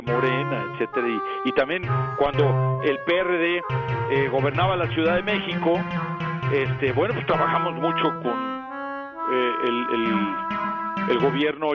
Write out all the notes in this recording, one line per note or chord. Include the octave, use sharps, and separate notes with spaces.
C#3 F4
G#4
G4
A#2
C3 G#4
C3 C5
C#5
C5
C5
G#4
C3 A#4
C3
A#2
C#3
C3
A#2
C3 C#5
A#2
G3 G#4
G3 G4
F3 F4
F3
F3
E3
E3
C3
C3
A#2
C#3
E3 E4
E4
C4
C#4
E4
G3
G#3
G3
E3